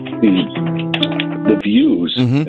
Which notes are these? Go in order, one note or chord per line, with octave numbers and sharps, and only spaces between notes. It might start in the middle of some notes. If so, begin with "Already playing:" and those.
Already playing: C3 E4
E4
E3
D4
D4